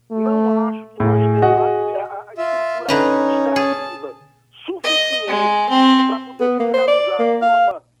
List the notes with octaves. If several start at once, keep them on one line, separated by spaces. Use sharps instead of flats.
A3
A2 G#4
F#4 D#5 F#5
F4 E5
D3 C#4 D#4 B4 A#5
G#4 A5
D#5
G#3
C4
B3
A#3
C5
D5
A#3
F5